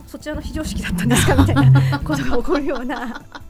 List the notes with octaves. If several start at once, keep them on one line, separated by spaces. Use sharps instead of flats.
C#4
C#4
C4
G#3
G3
F3
C#3
G2
F2
G2
C3
C3
D#3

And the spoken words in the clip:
そちらの非常識だったんですか？みたいなことが起こるような。